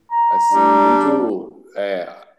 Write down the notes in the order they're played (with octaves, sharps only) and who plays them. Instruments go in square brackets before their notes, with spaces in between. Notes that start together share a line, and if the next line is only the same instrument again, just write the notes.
[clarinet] A#5
[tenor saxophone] G3 [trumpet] D4